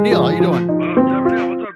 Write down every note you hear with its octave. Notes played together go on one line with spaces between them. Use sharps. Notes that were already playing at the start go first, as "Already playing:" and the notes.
Already playing: G#3
F3
F3
D#4
C4
F4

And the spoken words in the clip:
Neal. How you doing? Oh, Tavernier, what's up,